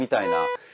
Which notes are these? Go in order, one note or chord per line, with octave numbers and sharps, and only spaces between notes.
B4